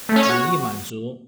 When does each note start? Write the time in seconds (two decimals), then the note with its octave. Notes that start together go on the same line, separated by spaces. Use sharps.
0.09 A3
0.16 C#4
0.23 C#5
0.29 F#4